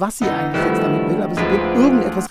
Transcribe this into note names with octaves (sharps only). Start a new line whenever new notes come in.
E3 B3 D#4
D3 D#3 F3 G3 A3 B3 E4
D2 F3 G#3 D4 D#4 B4